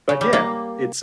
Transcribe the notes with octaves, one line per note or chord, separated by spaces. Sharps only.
C#3
G3
A#3